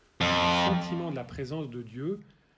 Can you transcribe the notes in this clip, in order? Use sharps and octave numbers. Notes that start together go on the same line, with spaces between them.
F2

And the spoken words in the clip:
le sentiment de la présence de Dieu